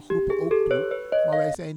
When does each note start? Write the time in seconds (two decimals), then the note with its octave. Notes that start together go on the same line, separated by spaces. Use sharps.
0.10 G4
0.30 G#4
0.51 G4 A4
0.71 B4 C#5
0.91 B4 C#5
1.12 C#5 D#5
1.32 D#5 F5